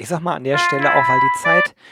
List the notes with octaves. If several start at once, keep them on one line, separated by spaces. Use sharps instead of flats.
F4
E4
B5
D5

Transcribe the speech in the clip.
Ich sage mal an der Stelle auch, weil die Zeit